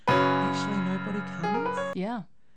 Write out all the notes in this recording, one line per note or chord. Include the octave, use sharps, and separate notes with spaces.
F#2 C#3 F#3 C#4 B4
G#4
A#4
B4
C#5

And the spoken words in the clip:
actually nobody comes. Yeah.